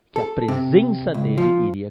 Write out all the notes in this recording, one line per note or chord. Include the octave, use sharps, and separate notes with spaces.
A4
C3
C#2
F3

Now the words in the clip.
que a presença dele iria